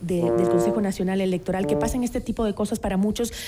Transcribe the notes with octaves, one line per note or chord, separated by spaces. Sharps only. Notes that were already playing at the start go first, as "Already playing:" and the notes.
A#2
D3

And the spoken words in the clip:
de, del Consejo Nacional Electoral, que pasen este tipo de cosas para muchos